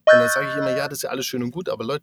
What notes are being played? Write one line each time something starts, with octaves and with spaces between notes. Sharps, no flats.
D#5 C#6 E6 F#6 G6 A6